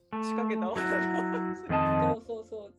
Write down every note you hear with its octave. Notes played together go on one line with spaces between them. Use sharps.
A3
F#3 E4 F#4
F2 D#3 C4 D#5 A5